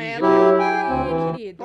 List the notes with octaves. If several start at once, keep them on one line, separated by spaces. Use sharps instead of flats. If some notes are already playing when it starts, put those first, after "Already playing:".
F#3 E4 G4
G5 G#5
D2 C4
E3